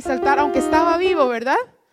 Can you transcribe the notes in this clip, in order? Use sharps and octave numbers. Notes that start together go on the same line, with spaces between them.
F4
G4
F4
D#4
F4
G4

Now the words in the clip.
saltar, aunque estaba vivo, ¿verdad?